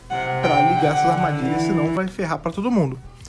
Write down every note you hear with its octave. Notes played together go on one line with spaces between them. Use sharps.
C3 F#5
G5
D3 F#5
E3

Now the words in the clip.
para ligar essas armadilhas, senão vai ferrar para todo mundo.